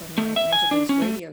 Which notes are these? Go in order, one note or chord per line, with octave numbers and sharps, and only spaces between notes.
A3
E5
G#5
D4
C#4
A3